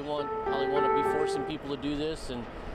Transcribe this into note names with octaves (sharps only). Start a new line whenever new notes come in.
A4
G4
A4
G4
G4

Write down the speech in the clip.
want how they want to be forcing people to do this, and